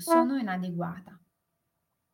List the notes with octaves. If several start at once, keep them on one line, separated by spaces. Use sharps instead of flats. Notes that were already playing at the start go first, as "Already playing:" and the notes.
E4